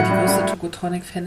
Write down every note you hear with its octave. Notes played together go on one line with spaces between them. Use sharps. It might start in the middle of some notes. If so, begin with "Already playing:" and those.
Already playing: A2 F#3 F#5
G3
G3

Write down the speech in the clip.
die größte Tokotronic-Fan